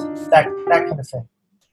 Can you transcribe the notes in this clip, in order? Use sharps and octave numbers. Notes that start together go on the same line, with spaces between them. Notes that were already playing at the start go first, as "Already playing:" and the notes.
Already playing: D4 D#4 F4
G4
G4
F4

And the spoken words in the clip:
That that kind of thing.